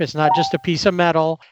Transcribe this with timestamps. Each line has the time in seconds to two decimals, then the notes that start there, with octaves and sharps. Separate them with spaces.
0.25 F#5
0.31 A#5
0.37 G5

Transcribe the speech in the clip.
It's not just a piece of metal.